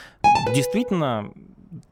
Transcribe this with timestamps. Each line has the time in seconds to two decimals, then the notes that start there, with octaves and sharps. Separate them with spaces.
0.24 G#5
0.35 A5
0.47 B4